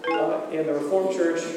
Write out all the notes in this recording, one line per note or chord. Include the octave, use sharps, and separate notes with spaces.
E4 A4 B4 G#5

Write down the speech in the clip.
uh, and the Reformed Church,